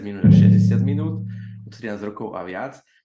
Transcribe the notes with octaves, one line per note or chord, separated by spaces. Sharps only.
A2 D#3 F#3 A3